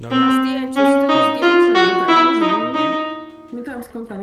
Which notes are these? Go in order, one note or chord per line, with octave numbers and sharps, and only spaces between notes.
C4
C#4
D#4
F4
F#4
E4
D#4
D#4